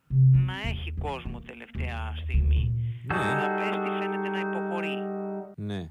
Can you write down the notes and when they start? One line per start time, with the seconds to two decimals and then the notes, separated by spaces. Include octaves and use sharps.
0.10 C3
0.35 C4
0.64 D#2
0.97 E3
1.25 A#3
1.75 D#2
2.34 D2
2.56 A#2
3.10 G3 D#4 F#4 G#4 A4